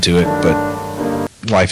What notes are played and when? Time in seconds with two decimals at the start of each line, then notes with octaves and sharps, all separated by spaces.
0.23 G2 D#3 F#3 A3 D4
0.97 G2 D3 G3 A#3 D#4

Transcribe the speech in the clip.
to it, but life